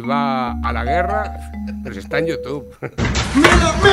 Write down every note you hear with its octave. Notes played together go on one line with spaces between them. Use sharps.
A#3
D2
D6
F5
G5
G#3
B4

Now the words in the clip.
va a la guerra? Pero si está en YouTube. ¡Qué